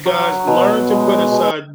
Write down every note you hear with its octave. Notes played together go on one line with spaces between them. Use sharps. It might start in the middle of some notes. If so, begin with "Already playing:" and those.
F#3
B2
G#3
B2